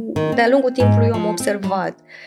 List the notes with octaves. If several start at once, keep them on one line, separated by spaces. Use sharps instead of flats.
D#3
C4
G#2
F3
C4
G3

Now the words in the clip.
de-a lungul timpului eu am observat